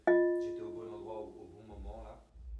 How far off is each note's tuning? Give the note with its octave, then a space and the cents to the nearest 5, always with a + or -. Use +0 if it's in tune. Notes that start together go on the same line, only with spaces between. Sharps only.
F4 +0 D#5 +0